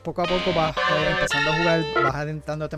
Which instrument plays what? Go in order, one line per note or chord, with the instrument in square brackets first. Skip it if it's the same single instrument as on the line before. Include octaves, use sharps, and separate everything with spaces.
[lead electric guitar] C4 D#5
[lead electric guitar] F#3 [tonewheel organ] C5 D5
[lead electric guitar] A4 [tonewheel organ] A5 F6 A#6
[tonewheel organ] F4 A#4 E5